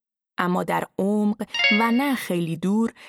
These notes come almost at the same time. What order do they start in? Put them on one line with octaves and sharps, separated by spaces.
A#5 F5 C#5